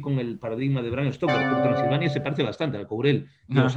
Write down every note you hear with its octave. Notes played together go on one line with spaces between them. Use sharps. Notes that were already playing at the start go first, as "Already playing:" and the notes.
C#3 C4 D5 F#5